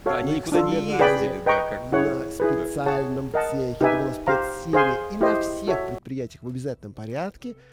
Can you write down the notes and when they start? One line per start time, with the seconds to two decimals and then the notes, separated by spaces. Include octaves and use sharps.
0.06 F#4 A4 C#5 F5
0.52 D4 F4 A4
0.99 G#4 B4 D5 G5 B5
1.46 B4 D#5 G5 A#5 C#6
1.92 E4 G#4 C#5 F#5
2.40 E4 G#4 B4
2.86 G#4 C#5 F#5 A5
3.34 A#4 D#5 F#5 A5
3.81 D#4 G4 B4 E5 G#5
4.27 G4 C5 F5 A#5
4.73 G#4 C5 F5 G#5 C6
5.21 E4 G4 C5 D#5
5.67 F#4 A4 C#5 E5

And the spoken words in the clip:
Да, они никуда не ездили, да, как-то. на да. специальном цехе. Это была спецсерия. И на всех предприятиях в обязательном порядке